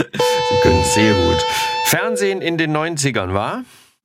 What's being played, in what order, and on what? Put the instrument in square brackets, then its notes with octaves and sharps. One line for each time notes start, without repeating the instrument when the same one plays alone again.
[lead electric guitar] A4 [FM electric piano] B4